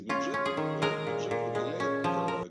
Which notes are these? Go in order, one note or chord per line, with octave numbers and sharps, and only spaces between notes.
C#4 F4
C#4
G#4
D#3
G#3 A#4
A#2
A#2
G#3
C#4
F3
A#4